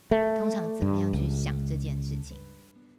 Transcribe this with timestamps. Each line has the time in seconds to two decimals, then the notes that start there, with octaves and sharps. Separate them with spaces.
0.11 A3
0.82 G2
1.13 C#2